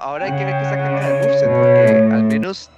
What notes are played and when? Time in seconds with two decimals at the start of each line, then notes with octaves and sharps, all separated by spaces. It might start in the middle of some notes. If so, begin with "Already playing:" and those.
0.17 G5
0.24 C#3 F#5
0.45 G5
0.64 F#5
0.78 F#5
0.91 D5
1.05 C#5
1.45 B2
1.84 A2